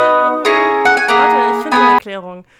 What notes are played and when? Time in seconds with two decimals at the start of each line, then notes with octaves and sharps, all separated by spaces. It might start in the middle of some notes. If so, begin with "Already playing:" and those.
Already playing: B3 F#4 B4 D#5
0.45 C#4 E4 G#4 A#5 C#6
0.85 F#5
0.97 G#5
1.08 A#3 E4 G#4 F#5 A#5
1.71 B3 E4 G#4 G#5 B5